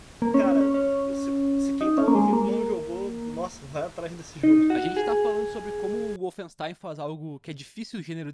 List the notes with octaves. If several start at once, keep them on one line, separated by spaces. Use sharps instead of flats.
A#3
C#4
C#4
C#4
C#4
D#4
C#4
A#3
G#3
A#3
D#4
F#4
G#4